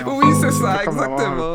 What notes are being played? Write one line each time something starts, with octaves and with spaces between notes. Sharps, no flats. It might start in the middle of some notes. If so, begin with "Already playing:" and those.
G#2 D#3 B3 C#6